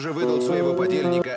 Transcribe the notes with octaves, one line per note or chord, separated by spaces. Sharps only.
B2
F3
F#3
F3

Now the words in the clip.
же выдал своего подельника